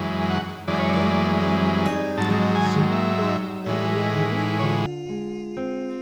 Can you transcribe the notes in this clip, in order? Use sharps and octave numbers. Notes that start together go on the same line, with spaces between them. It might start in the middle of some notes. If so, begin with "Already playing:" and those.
Already playing: F#2 E3 G#3
F#5
F#2 E3 G#3 D5
C#5
D5
G#2 F#3 A5
G#5
E5
A2 E3 G#3
C#5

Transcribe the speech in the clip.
明明星光的夜里，